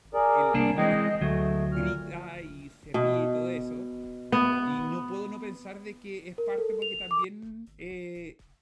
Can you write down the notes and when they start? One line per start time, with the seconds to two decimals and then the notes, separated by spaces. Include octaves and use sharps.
0.14 G#4 A#4 D5
0.54 C2 A#3 D4
0.78 E3 G#3 C4 D#5 G5
1.21 D2 F#3 A3
1.72 A#2 F6
2.94 B2
4.32 B3
6.38 A#4
6.58 A4
6.82 F7
7.11 D6